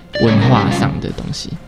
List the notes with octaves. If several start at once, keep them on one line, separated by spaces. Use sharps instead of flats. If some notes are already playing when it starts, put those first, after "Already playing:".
D5
C#3 G3 C#4 C#5
A#4
G4
F4